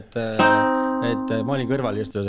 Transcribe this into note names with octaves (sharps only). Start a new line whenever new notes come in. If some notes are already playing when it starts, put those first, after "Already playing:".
C4 D#4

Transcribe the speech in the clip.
et, äh, et ma olin kõrvalistuja